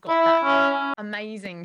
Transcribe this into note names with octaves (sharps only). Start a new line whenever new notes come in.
E4
C#4